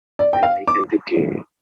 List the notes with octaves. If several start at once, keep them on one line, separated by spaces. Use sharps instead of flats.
D5
G5
F5
D6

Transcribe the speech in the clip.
eh, hay gente que,